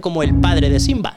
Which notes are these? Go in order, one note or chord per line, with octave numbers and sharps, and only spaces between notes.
A#1 E2 C#4